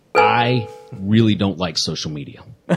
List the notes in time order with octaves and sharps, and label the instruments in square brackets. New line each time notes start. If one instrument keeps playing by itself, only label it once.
[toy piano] A4 B4 G#5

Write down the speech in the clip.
I really don't like social media.